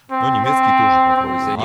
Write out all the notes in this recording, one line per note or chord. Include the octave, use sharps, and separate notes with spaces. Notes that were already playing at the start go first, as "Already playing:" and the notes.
C4
C4
C4